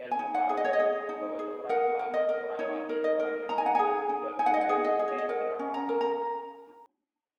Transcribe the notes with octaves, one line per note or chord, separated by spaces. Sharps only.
G#5
D#4
F#5
G#4
D#5
C#5
D#5
G#4
D#4
G#4
A#4 F#5
A#4
D#5
A#4
D#4 C#5
A#4
D#5
A#4
D#4 A#5
G#5
F#5
G#4 G#5
D#4
D#4 G#5
F#5
D#5
F#5
G#4
D#5
G#4
C#5
D#5
A#4 F#5
C#4
A#5
A#4
A#5